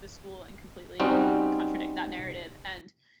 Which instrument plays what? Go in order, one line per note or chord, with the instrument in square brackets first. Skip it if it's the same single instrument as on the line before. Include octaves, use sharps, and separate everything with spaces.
[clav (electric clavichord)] G3 C4 C#4 D#4 F#4